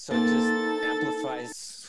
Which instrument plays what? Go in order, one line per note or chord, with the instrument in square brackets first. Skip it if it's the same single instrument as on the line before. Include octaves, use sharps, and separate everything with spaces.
[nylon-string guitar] A#3 C4 [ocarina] D#4 [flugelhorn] A4 [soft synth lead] A6